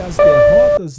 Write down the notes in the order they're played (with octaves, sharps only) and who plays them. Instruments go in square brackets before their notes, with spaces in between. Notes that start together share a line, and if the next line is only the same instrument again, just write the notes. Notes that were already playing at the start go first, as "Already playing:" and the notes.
[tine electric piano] D5